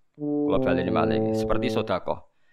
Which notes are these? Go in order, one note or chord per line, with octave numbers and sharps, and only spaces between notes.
D3
C3
A2
A2